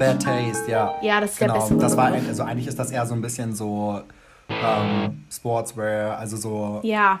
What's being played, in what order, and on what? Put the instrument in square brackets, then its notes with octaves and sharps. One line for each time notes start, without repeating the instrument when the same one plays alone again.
[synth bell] G3 A#3 C#4 D4
E4 G#5 C#6 G6
A4 G#5 G6
A#4 D#5 A#5
G5
D7
[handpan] E3 A#3 C#4 D#4 G#4
[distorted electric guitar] A2 E3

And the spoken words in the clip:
Bad Taste, ja. Ja, das ist der genau. bessere Das war ein, also eigentlich ist das eher so ein bisschen so ähm, Sportswear, also so Ja.